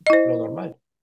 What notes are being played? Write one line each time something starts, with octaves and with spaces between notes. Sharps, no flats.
E4 C5 D#5